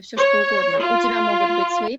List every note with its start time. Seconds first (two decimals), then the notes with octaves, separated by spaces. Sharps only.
0.17 C#5
0.80 F4